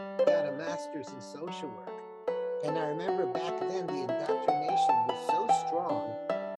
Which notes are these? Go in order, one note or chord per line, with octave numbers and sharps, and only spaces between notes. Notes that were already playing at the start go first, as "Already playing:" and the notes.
Already playing: G3
C5
D4 D5
D4
G3
F#3
A3
F#3 B4
C4 A4
F#3 F#4
F#4
A3
F#4
F#3 F#4
E4
C4 A4
F#5
E3 G5
A5
B3 B5
A5
E3 G5
D4
G3 E5